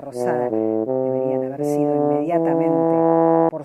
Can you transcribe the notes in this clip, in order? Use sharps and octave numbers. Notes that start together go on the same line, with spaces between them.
B2
A2
C3
D3
E3